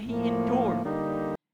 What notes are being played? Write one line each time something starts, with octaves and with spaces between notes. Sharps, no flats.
A2 F3 A#3
D3 G3 A#3 D#4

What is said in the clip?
he endured.